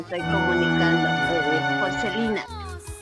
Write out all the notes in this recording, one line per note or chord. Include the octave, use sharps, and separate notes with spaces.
E2 E3 D4 F#5
C#3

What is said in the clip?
estoy comunicando. Eh, porcelina.